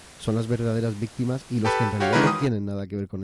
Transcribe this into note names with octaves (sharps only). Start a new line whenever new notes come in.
G4 A4 B4
F#4 G4 C#5 F5
D#3 E3 G#3 E4 A#4 B4
D#6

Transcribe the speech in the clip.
son las verdaderas víctimas y los que en realidad no tienen nada que ver con